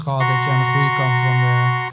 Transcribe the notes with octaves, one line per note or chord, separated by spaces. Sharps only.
F#4 A#5 C6 C#6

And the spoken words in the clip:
gehad dat je aan de goede kant van de,